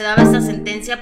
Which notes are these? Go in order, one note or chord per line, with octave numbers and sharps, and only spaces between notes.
D#3 A3 A#3 D#4 G4